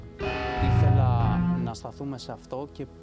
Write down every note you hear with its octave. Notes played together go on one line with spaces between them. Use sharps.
C#2 G4 D#5 F#5
A#1 F#2
B2 F3